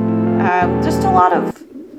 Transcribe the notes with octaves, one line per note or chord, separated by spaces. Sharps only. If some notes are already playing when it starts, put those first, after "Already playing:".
Already playing: A2 F3 A3 C4
E4
F4
F#4 G#4
E2 B2 F#3 A3 C#4 G4 A4
F3 G#3 B3 D#4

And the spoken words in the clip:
Um, just a lot of